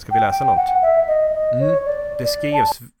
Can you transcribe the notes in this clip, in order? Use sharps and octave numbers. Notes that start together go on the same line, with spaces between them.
G5
G5
F#5
E5
D#5
D#5
C#5
D5
D5
A5